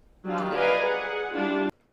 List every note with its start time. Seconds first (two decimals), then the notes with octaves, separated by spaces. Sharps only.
0.25 F#3 G3 D4 F4
0.54 B4 D5 D#5 F5 G#5 A#5
0.83 G#4 F#5
1.34 G3 D4 E4 F4